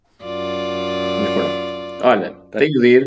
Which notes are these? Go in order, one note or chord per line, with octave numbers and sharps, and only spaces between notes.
F#2 F4 D5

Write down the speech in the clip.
Mas pronto. Olha, tenho de ir.